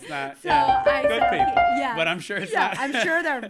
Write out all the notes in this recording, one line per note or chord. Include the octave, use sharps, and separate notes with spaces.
A5
G5
D5
D5
F5
G5
F5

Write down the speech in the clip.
it's not- so yeah. I Good said, people, okay, yeah, but I'm sure it's yeah, not- I'm sure they're